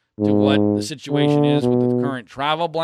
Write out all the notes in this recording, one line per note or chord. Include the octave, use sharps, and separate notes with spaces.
G#2
D3
B2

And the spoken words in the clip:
to what the situation is with the current travel